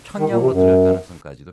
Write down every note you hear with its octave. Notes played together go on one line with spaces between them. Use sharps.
D#3
A#2
C3
F#2